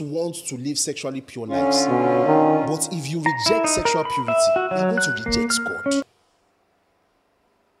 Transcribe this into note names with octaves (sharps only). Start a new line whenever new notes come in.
D3 C#4 F4
B2
D#3
A#5
E4
D#4
A#4
B5
E5
F#4
F#3
F#6
A#3
F6
C#4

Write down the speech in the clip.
want to live sexually pure lives. But if you reject sexual purity, you are going to reject God.